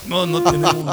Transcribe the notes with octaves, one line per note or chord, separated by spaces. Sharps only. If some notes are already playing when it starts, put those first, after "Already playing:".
F4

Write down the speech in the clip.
No, no tenemos...